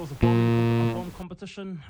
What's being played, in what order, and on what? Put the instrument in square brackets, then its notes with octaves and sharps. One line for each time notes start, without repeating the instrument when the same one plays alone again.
[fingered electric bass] A#2